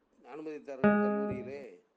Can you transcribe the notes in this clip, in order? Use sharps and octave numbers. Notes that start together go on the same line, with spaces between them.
G#3